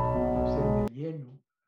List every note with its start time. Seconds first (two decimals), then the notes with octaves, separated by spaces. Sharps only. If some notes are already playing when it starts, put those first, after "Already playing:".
Already playing: B1 A5 B5
0.15 B2
0.36 B1
0.57 G#3